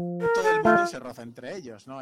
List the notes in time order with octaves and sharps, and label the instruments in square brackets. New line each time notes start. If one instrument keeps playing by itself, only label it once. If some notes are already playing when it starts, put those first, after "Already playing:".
Already playing: [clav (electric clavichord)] F3
[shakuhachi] A#4
A4
[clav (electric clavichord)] A3 [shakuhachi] F4